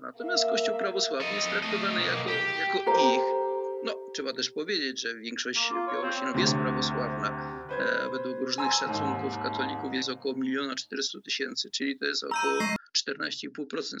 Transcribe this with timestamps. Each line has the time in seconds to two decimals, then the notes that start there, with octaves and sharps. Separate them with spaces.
0.18 A#3 E5
1.20 A4 D#5
1.62 A3 D#5
1.97 B1 A#3
2.28 G4
2.86 G4 A4 C5 A#5
5.56 A#3
5.71 F4
5.87 C#5
6.02 C4
6.34 D2 C3
7.69 B4 C5 G#6
8.58 G#5 A#5 C6 E6
8.86 D#2 G#2
12.31 A#5 E6 G6 D#7
12.60 G#3 C#6 A#6 C7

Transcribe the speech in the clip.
Natomiast Kościół prawosławny jest traktowany jako, jako ich. No, trzeba też powiedzieć, że większość Białorusinów jest prawosławna. E, według różnych szacunków katolików jest około 1 400 tysięcy, czyli to jest około 14,5%